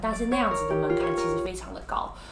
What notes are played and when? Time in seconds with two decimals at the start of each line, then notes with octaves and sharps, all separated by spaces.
0.13 D5
0.32 C#5
0.51 A#4
0.70 G4
0.90 F4
1.03 C#5
1.17 A#4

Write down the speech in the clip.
但是那样子的门槛其实非常的高。